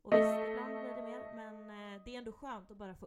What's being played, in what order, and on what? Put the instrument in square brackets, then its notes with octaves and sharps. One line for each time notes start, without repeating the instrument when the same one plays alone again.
[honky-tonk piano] A3 A4 [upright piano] D#5